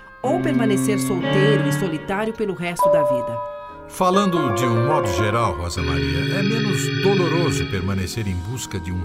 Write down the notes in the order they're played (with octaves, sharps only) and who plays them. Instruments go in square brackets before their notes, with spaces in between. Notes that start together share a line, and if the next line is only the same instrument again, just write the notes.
[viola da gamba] C3
D3 F#3 C#4
[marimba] D5 B5
[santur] C#5
F4
D6
C5
D5
C#5
B5
F4
[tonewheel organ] B2 D3 D#3 C#4 F#4 G#4